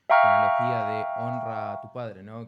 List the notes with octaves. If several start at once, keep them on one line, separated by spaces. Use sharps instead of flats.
E5 F5 G5 A#5 C#6 F6